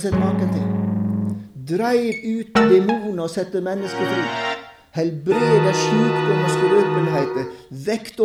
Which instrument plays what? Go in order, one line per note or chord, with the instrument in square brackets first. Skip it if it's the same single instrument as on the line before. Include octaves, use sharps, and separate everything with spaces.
[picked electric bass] G#2 F#3 G#3
[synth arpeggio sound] C#7
G3 A3 A#4 F#5 E6 A6
G#5
[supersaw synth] A#2 C#4 A#4 F#5 A#5 G6
E5 F5 G5 A#5 C6 A6
[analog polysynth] D#3 A5 D#6 [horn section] F4 B4 [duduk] F#4 [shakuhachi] A#4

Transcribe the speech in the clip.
sett maken til. Dreiv ut demoner og sette mennesker fri. Helbreda sykdom og skrøpeligheter. Vekte